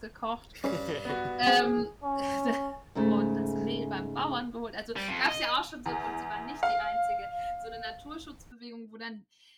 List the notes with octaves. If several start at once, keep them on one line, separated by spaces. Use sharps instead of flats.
G2 C#4
B3 F#4
C4 G#4
C#4
G#2 C#3 A3
G3
F2
D#5
E2
F5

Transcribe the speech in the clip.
gekocht. ähm, und das Mehl beim Bauern geholt. Also gab es ja auch schon so, und sie war nicht die einzige, so eine Naturschutzbewegung, wo dann